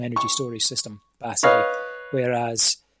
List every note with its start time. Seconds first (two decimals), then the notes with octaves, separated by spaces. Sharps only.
0.16 C#6
1.43 B4 C#5 D#5 F5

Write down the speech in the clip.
energy storage system battery Whereas